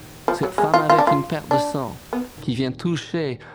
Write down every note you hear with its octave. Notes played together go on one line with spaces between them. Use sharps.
F3
F#3
G#3
F4
F4
D4
F4
D4
B3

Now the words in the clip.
cette femme avec une perte de sang qui vient toucher